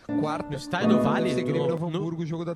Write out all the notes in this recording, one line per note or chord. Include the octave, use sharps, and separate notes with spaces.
D4
A3 B3 F#4 G#4 D#5
B4